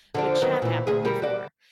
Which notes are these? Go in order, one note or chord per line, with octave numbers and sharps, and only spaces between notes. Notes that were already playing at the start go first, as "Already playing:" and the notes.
D3 F3 D4
D#3 F#3 B3
A#2 E3
D2 G#4
G3 G4 A#4
F#4 D5